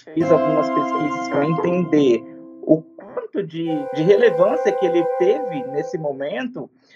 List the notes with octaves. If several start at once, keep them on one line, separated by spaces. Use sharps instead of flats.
C4 E4 C5 F5 C6
B4 C5 G5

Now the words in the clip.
fez algumas pesquisas para entender o quanto de, de relevância que ele teve nesse momento